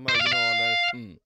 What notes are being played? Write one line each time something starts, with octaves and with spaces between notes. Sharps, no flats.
C5
D5
F5
D5
F5